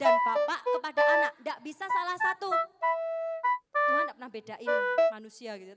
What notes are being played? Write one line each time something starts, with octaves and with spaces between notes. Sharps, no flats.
E5 B5
D5
B4
D5 A5
B5
A5
E5
E5 B5
B5
D5
B4 D5
E5